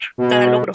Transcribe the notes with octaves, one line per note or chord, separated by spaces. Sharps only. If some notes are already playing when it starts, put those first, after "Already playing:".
B2